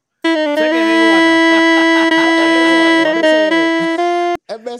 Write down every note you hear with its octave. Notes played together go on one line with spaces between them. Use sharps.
E4
D#4
D4
D#4
E4
E4
D#4
E4
D#4
E4
F4